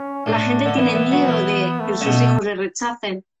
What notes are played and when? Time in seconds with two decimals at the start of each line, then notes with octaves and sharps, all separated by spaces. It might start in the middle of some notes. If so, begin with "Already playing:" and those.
Already playing: C#4
0.26 A2 D4
0.66 D3
0.77 E3 B3
0.94 E3
1.11 F#3
1.28 E3
1.80 A3
2.01 C#3
2.06 B2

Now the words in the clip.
la gente tiene miedo de que sus hijos les rechacen,